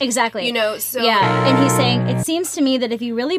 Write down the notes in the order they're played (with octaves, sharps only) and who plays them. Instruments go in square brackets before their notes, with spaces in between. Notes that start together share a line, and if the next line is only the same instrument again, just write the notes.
[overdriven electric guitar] B1 [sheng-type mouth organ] F4 A4 A#4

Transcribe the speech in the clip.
Exactly. You know, so yeah, and he's saying it seems to me that if you really